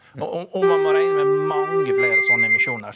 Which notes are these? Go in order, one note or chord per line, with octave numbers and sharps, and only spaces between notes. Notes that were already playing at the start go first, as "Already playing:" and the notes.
G4
C7